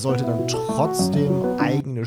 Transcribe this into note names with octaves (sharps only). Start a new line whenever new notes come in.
B3
E4
B2
A4
A3
F#4
F#2
F#2
F#3
B3
D3